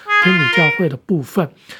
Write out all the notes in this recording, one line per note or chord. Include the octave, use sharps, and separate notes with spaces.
G#4
F4
F4
A#4